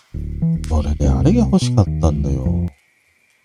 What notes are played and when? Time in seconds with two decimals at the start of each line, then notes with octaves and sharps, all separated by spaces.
0.14 D1
0.42 E3
0.55 D#1
1.04 C2
1.62 B2
1.86 D#2
2.45 F2